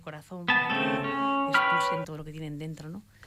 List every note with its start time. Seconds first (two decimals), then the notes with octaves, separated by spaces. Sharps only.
0.48 B3 A5
0.70 C#3 A3 C4 A4
1.04 C#4
1.54 B4 C#5 G5 B5 F6